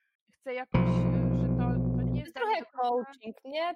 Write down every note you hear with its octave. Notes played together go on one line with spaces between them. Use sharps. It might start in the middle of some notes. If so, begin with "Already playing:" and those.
B1 F3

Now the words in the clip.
chcę jakoś, y, że to, to nie To jest jest dla trochę końca- coaching, nie?